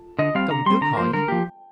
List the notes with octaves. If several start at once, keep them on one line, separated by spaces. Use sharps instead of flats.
D3 D#5
G3 C4 F5
D3 A#5
G3 C4 C6
D3 A#5
A#4
F3 A#3 C5
D3 A#4
F3 A#3 G4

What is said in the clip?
Công tước hỏi.